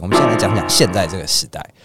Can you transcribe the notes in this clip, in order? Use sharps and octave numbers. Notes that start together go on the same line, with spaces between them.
G#1 D#3 F3 D5 E5